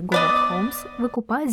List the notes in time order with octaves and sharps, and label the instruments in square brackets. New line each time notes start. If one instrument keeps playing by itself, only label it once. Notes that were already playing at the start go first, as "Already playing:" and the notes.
[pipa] B3 D5 D#5